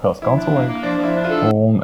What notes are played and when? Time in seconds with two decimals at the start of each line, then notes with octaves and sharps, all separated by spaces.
0.21 F3 E4
0.37 D4
0.52 A#3
0.68 A#3
0.83 F3 D4
0.98 F3
1.03 E4
1.14 D4
1.24 F4
1.29 A4